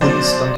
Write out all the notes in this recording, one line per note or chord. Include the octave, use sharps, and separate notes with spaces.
B1 B2 F#3 C5 D5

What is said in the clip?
Bundesland